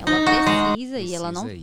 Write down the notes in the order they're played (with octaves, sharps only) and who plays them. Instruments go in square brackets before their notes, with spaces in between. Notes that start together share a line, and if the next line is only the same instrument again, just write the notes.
[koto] D#4
F#4
G#3